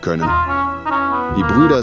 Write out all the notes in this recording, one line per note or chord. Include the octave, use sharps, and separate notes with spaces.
D#4
F4
C#4
D#4
C#4
B3
A#3
A#3